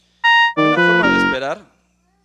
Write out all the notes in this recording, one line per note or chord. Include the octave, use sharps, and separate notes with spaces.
A#5
D#3 D5
F3 B4
F#1 A#4